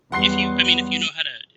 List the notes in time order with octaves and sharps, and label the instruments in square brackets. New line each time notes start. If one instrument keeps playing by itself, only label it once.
[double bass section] E2 F#3 G3 [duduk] B3 [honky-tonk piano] F#5 C6 C7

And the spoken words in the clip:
if you I mean, if you know how to